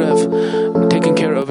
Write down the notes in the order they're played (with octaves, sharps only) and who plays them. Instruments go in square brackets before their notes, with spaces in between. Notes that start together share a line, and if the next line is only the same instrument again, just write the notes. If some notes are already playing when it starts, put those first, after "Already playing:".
Already playing: [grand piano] F3 A3 C#4
[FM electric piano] A4
A4
A4
[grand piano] F3 A3 C#4 [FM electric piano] A4
[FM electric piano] B4